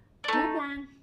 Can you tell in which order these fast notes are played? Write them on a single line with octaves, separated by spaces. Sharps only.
D4 A3 D#4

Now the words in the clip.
lớp lang